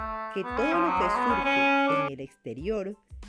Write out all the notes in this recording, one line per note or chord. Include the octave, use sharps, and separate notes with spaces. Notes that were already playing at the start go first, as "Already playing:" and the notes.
Already playing: A3
B3
C#4
F3
F#3
G#3
B3
C#4
C#4
D4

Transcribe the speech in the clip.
que todo lo que surge en el exterior